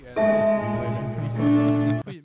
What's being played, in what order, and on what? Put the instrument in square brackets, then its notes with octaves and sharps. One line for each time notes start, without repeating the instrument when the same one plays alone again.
[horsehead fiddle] G#3 [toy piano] A4 E5 A5
[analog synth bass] A#2
[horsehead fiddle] A3 D4